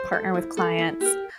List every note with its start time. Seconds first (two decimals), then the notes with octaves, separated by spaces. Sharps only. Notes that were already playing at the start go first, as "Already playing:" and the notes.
Already playing: C5
0.13 A4
0.34 E4
0.57 A4
0.78 E4
1.01 G4 A#4